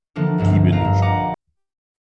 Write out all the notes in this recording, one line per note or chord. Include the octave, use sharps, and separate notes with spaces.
D3 E3 F3 A#3 B3 D4
G1 C2 G2
A#1 B4 F5 A#5
G2
D#5 F#5 A#5 D6